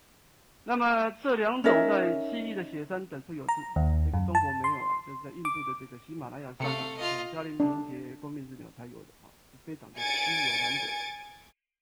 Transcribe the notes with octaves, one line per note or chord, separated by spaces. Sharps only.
C#4 D#4 A#4 E5
A#5
D#2
F#2
A5
C6
D6
C3 A3 F5 C#7
F4 D#5
D4
G#5 G#6 A6 C#7 D7